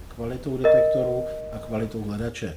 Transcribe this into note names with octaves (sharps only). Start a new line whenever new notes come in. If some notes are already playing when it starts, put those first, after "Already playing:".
A#4 D#5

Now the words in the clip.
Kvalitou detektoru a kvalitou hledače.